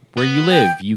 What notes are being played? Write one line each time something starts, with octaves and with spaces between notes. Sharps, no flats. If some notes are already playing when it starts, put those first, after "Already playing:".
B3
G5